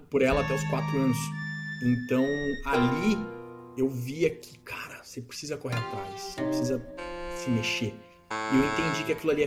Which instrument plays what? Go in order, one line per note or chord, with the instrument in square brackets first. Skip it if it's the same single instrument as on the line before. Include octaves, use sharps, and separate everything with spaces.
[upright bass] D#3 G#3 [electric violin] C#5 A5
[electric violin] A#5 D6
A6
A#6
[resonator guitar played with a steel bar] B2 F4 G5 [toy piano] A#4
[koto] F4 F5 [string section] G4
[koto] C3 [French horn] D#4 [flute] C#5
[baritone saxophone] F3
A2